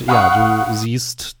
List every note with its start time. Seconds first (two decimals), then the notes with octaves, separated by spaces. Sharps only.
0.08 F5 F#5 B5 C#6 D#6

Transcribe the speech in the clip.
ja, du siehst